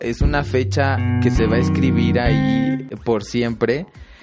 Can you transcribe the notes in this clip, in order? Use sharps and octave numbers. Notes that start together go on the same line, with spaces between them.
G2 F4
B2
F#2 D#3 C4
D3 C4